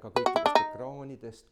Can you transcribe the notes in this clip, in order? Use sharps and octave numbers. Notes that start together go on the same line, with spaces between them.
B4
F#4
E4
D4
D#4